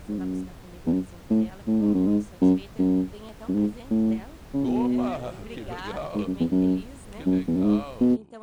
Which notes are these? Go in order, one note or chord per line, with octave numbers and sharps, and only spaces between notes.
G#2
F#2
E2
F#2
A2
A2
G#2
F#2
G#2
F#2
F#2
F#2
G#2
A2
C#3
B2
G#2
F#2
E2
F#2
F#2
E2
F#2
G#2
B2